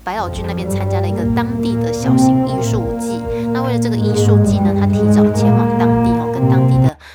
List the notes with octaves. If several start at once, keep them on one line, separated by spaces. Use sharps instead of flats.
F2 F3
G2 G3
A#2 A#3
A#2 A#3
C3 C4
A#2 A#3
G#2 G#3
G2 G3
G#2 G#3
A#2 A#3
C3 C4